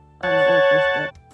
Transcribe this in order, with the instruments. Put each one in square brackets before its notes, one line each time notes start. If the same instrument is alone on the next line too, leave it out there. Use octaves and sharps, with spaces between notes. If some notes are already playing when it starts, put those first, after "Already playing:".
[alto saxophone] C#5 [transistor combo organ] F#5 A5